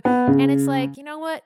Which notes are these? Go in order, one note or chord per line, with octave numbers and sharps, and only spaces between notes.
B3
C#3